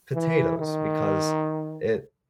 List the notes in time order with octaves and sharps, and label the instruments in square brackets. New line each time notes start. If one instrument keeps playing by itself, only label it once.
[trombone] E3
D#3